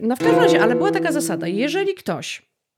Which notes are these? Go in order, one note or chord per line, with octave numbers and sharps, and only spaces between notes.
E3 F3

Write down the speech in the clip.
No w każdym razie, ale była taka zasada, jeżeli ktoś